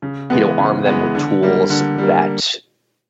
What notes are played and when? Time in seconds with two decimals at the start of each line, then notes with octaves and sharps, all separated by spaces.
0.02 C#3
0.30 E3 G#3 B3
0.58 C#3
0.86 E3 G#3 B3
1.15 D3
1.43 G3 A#3
1.70 D3
1.98 G3 A#3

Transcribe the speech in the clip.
you know arm them with tools that